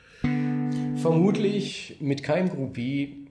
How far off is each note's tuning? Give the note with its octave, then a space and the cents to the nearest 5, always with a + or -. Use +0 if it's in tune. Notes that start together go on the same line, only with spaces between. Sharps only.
D3 +0 B3 -5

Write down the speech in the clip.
Vermutlich mit keinem Groupie.